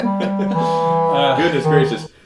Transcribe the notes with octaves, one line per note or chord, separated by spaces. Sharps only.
G3
E3
D#3